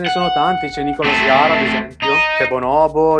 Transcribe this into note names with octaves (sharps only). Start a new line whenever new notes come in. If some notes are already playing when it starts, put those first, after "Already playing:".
F#5
A3 C4
D#4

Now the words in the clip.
ne sono tanti, c'è Nicolas Iara ad esempio, c'è Bonobo,